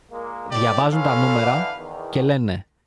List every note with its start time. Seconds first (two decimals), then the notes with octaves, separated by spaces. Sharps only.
0.10 A#2 G#3 A#3
0.51 A2 G4 D5
0.92 C#4 F4 A4 B4 F5
1.41 D3 E3
1.77 E2 D#3